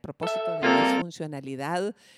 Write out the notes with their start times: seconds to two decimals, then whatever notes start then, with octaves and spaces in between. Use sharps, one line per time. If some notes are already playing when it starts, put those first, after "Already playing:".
0.23 A4 E5
0.63 G3 A#3 C4 F4 A4 A#4